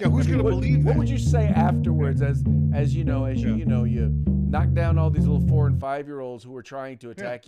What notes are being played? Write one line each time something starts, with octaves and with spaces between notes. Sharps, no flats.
F2 D3 A#3
C2 A#2 C4
D2 D3
C2 A#2 A#3
E2 D3
G3
F2 D3 A3
A#3
F2 D3 A#3
D2 C3
F2 D3 A3
D2 C3
C2 A#2 C4
C2 A#2 A#3
A3
F2 C3 A3
D2 D3
D2 D3 G3
E2 C3
F2 D3
D2 C3 F3
F2 C3